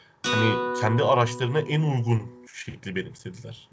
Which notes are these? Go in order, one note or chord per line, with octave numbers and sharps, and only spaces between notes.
B3 F#4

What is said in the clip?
Hani kendi araçlarına en uygun şekli benimsediler.